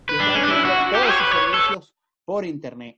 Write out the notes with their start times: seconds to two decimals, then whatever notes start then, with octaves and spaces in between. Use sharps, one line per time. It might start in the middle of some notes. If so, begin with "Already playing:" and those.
0.09 B4
0.20 D4
0.35 C#4
0.43 D4
0.50 E4
0.65 F#4
0.95 G4
1.09 C#5
1.20 B4
1.31 C#5
1.54 A4